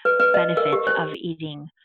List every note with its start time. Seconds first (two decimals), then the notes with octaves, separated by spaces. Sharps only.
0.05 B4
0.19 B4
0.34 D#5
0.57 A#4
0.73 G4
0.87 C5